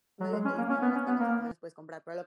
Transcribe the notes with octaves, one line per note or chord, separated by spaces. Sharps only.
F#3
G#3
C#4
A#3
C#4
B3
C#4
B3
A#3